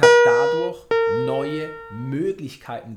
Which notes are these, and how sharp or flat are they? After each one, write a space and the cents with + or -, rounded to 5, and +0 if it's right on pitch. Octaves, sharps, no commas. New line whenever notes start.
A#4 +45
A#4 -35